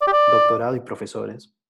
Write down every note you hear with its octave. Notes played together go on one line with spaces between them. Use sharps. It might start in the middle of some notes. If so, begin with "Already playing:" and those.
D5
G4
D5